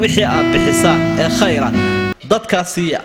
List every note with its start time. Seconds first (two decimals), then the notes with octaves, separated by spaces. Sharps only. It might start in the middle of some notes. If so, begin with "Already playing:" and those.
Already playing: E1 G2
0.08 D2
0.32 B2 E4
0.56 F#3
0.78 A1
1.03 A2
1.27 B1
1.50 A2
1.74 G2 F#4